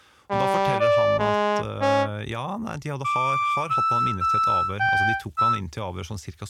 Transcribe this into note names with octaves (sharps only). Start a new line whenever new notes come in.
G3
D5
G#3
C#4
D6
E6
E6
G5
E6